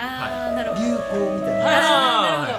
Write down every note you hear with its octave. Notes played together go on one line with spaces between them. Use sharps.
E5
D#5
D5
C#5
E3 G3 C4 D#4 D#5
E5
D#5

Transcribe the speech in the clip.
ああなるほど。流行みたいな、はい。なるほど。